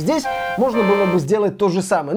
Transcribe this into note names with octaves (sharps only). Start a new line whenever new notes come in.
C5 F5 G5
D#4 A4 C5 D5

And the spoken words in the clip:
Здесь можно было бы сделать то же самое.